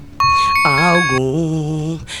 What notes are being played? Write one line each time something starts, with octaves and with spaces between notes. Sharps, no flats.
C#6
C#7
G#6
G#6